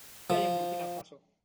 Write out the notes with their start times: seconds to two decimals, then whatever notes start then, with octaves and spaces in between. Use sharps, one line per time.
0.30 F3